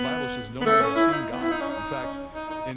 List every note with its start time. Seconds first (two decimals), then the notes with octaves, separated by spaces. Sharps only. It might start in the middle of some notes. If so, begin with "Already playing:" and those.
Already playing: B3
0.61 B3
0.65 A3
0.81 C#4
0.96 E4
1.12 D#4
1.32 B3
1.42 E4
1.51 D#4
1.61 C#4
1.70 D#4
2.04 C#4
2.34 D#4
2.49 D#4